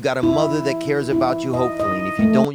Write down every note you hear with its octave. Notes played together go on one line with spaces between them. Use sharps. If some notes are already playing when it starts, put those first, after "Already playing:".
E4
E4
D#5
D#5
A3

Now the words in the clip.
got a mother that cares about you hopefully, and if you don't,